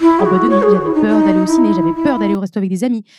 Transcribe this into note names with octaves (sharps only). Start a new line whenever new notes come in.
E4
G#4
F#4
C#5
G#4
F#4
E4
D#4
D#4
E4
E4